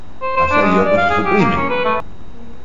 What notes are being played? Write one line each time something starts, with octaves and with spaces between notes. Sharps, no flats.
C5
C5
D4
G#3
D5
F5
G#4
G4
A#3
C#4
B4
A3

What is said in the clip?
hacia Dios no se suprime,